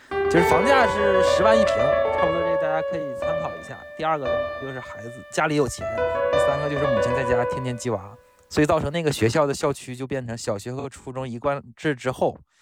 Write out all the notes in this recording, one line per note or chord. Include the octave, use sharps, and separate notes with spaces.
G4
G4
A4
B4
C#5
B4
C#5
C#5
D5
C#5
D5
E5
D5
C#5
A4
C#5
D5
D5
E5
B4
C#5
D5
D5
C#5
B4
B4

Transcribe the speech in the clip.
就是房价是十万一平，差不多这个大家可以参考一下。第二个就是孩子家里有钱，第三个就是母亲在家天天鸡娃，所以造成那个学校的校区就变成小学和初中一贯制之后，